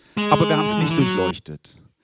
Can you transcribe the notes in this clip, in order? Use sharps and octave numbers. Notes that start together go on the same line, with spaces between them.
G#3
D3
E3
F#3